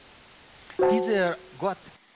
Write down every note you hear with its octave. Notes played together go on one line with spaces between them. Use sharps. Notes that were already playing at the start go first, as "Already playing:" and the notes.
F#4 C5 F#5 A5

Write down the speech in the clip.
Dieser Gott